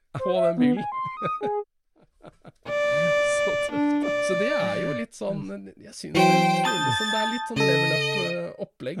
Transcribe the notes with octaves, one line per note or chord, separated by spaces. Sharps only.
C5
E5
B3
G#5
C6
D#6
G#4
D5
D4
D5
E3 F#3 E4 C5 G5
A5 D#6 G6 A6
C#3 A4 D#5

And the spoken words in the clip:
på den bilen. Så tøft, da. Så det er jo litt sånn Jeg syns det føles som det er litt sånn level up-opplegg.